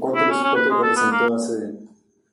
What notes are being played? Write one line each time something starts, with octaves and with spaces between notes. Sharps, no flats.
E4
C#4
C#4
B4
G#3
A4
B3
A#3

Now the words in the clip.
cuánto, les- cuánto representó hace,